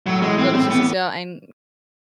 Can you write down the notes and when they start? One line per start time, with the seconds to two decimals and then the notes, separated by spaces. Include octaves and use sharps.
0.06 A2 F#3
0.22 E3 G#3
0.38 A2 C4
0.54 A2 C4
0.70 E3 B3